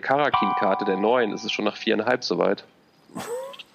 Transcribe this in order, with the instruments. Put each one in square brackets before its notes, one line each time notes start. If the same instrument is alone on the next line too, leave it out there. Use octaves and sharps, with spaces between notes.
[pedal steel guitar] F#5 G5 B5 C6 D6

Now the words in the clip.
Karakin-Karte der neuen ist es schon nach viereinhalb soweit.